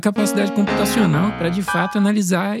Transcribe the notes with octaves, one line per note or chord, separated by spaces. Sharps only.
A#3 C#4
D2 G#3 C4
B1
G#5 B5 D6 F#6 G6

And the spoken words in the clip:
capacidade computacional para de fato analisar